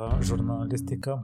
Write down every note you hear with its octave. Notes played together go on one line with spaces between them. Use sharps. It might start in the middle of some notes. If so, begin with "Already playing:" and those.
F#2 B2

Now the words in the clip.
журналистика.